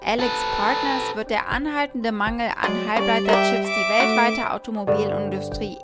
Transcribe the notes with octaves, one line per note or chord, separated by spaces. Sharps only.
A4 B4
F#3 G#3 D5
G3 C#4 D5
A#4 D5 E5 G5
E5 D6
A3 F#4
G2 D3